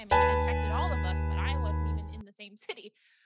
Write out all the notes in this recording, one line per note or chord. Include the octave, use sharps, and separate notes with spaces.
D#2 B4 G#5 A5